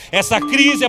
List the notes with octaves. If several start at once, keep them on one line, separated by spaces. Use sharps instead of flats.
G#4 D6
D4
D6
D4
D6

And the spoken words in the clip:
Essa crise é